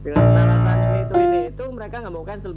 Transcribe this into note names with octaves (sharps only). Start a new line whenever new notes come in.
A#1
F4